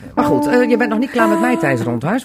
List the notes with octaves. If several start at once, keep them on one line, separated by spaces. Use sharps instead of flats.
D4
E4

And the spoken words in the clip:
Maar goed, eh, je bent nog niet klaar met mij, Thijs Rondhuis.